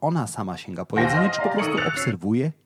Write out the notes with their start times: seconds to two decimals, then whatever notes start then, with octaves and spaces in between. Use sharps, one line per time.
0.96 D#2 G4 C5 F#5 G5 A#6
1.17 D#5 C6 F6
1.39 G4 D5 F5 A#5
1.58 D#3 A4 C#6 D#6 C#7 F#7
1.77 E6 F#6 A6 C#7 F7
1.96 C#4 C7